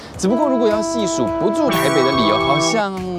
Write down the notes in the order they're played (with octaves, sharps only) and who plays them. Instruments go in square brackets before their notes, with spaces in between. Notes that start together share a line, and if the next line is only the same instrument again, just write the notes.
[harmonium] E4
[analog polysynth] E3 G4 C#6